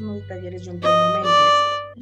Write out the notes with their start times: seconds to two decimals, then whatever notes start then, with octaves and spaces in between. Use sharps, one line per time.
0.83 D#5
1.24 D5